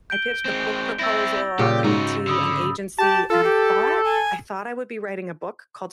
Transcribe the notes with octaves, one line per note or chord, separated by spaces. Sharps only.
G6 D7 G7
G#3 C4
C4 E4 E6 A6 A#6
A#2 C#3 G3 G4
G#2 D#4 F#4
D3 B5 D#6 E6
G4 A5
F4 A4
G4
G#5